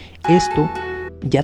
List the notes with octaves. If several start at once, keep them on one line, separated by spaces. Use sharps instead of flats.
F#4 G#5
A4
F#4